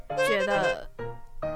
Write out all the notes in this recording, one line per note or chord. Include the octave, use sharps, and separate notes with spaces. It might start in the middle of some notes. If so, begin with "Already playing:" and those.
C5
C#5
C5
C5
C5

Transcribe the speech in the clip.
觉得，